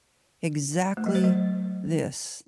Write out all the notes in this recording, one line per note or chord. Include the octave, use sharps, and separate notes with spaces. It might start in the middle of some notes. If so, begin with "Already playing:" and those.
A3
F#3
C5
F#3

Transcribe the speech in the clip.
exactly this